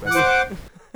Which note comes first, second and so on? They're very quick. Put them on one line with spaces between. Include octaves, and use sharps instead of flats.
F#5 D6 C5